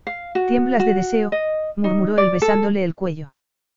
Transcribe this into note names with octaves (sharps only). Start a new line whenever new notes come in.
F5
F#4
F#4
D#5
D#4
D5
A4